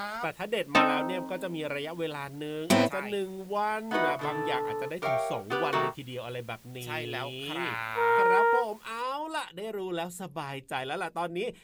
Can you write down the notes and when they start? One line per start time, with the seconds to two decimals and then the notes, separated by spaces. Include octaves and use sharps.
0.75 C4 D#4 A4
2.70 A2 B3 C4 E4
3.91 B3 D#4 E4 F#4 B4 D#5
4.19 B2 D3 A4
5.02 G4 A#4 C#5 E5 F5 G5
5.50 B3 G4 B4
5.73 D#3 G3 A3 A#3 F#4
7.98 A#4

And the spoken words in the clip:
แต่ถ้าเด็ดมาแล้วเนี่ยก็จะมีระยะเวลาหนึ่งอาจจะใช่หนึ่งวันอะบางอย่างอาจจะได้ถึงสองวันเลยทีเดียวอะไรแบบนี้ใช่แล้วครับครับผมเอาล่ะ ได้รู้แล้วสบายใจแล้วล่ะตอนนี้